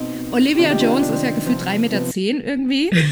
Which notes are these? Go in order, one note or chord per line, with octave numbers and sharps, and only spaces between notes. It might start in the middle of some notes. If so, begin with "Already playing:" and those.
Already playing: B2 C4 D#4
B2
G4
C3 D#3 D4 F4
D#4 G4
D4 F4
D#4
C3 D#3 D4
C4 D#4
C3 F3 C4
C3 F3 B3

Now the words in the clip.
Olivia Jones ist ja gefühlt drei Meter zehn irgendwie